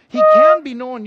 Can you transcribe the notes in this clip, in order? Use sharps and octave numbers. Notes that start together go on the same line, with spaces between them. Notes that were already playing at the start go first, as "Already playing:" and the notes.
D#5